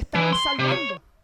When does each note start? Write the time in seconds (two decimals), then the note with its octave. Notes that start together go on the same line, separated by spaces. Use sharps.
0.15 E3
0.33 C6
0.59 C3
0.72 C#5